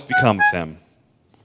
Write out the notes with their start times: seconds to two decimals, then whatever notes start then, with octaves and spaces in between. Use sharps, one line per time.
0.12 F#5
0.40 G#5